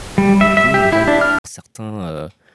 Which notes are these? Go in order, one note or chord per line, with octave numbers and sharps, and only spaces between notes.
G3
E5
E5
G4
E4
D4
F6